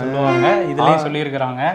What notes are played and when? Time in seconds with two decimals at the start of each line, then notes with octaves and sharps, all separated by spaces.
0.25 F4